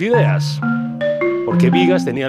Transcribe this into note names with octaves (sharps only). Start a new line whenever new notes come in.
D3
A#3
D5
F4
F3
C4